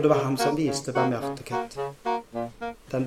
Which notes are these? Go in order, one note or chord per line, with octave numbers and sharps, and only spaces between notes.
C#3
A#3 F#4 A#4
C#3
A#3 F#4 A#4
C#3
A#3 F#4 A#4
C#3
A#3 F#4 A#4
A#2
A#3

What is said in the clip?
det var han som viste barmhjertighet. Den